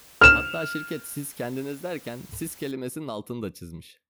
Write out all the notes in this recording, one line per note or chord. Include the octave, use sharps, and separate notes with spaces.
F6 E7